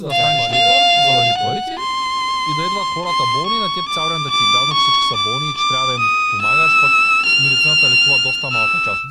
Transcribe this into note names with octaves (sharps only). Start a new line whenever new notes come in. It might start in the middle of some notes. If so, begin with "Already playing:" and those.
F5
F5
F#5
C6
C6
C#6
D6
D6
C#6
D6
D6
D#6
E6
F6
E6